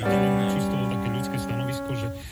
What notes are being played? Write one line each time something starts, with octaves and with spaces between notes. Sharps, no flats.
G3 B3 C#4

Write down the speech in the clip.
Ide len čisto o také ľudské stanovisko, že